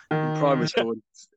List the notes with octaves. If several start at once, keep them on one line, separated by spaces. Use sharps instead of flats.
D#3